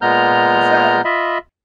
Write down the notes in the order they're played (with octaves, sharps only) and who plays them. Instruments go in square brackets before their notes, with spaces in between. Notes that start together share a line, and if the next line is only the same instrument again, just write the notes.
[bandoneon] A#2 G#3 B3 A#5 F6 G6
F4 D#5 E5 B5